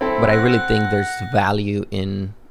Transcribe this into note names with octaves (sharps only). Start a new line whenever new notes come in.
C4 E4 A4
F#5 F#6 A#6